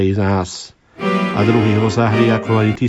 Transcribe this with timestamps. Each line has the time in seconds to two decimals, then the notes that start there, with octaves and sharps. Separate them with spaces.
0.99 E3 F#3 G3 A#3 G4 B4
1.39 C4 D#4 F4 G#4 A4
2.08 F#3 A3 G4 A#4 D5 D#5
2.42 A2 G#3 C4 F#4 F5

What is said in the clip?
i nás. A druhý ho ako ani ty